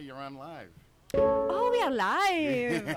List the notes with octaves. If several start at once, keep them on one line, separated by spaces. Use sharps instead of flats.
A4 C#5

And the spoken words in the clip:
You're on live. Oh, we are live.